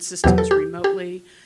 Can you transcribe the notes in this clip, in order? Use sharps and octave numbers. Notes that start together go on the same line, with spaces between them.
E2 B2 F#3 G4
A4
G4
G4